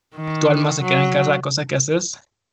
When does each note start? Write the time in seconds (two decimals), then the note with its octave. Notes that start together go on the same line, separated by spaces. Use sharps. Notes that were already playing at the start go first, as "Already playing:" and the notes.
0.16 D#3
0.82 F#3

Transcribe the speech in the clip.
tu alma se queda en cada cosa que haces.